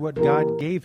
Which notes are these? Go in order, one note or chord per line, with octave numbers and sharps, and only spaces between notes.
E3 A#3 E4 G4 A#4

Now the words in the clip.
what God gave